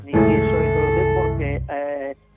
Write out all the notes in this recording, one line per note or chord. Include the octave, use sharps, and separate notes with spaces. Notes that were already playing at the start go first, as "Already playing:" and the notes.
C2 F#2 A2 D#3 E3 G#3 A4